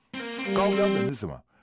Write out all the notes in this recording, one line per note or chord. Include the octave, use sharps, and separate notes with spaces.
C4
A#3
C4
G3 A#3
C4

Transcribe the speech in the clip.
高标准是什么？